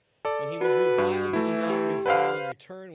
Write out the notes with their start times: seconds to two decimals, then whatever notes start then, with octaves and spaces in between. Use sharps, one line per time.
0.25 A4 D5
0.61 F#4 B4
0.98 G2
1.33 E3 A3 E4
1.70 G4
2.06 D3 B4 C5 F5